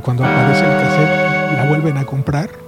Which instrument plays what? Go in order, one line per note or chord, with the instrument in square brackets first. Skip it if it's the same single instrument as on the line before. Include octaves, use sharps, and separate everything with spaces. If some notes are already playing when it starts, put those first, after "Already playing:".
[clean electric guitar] D#3 G3 A#3 [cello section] C#5 [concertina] F#5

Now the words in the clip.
cuando aparece el cassette pues, la vuelven a comprar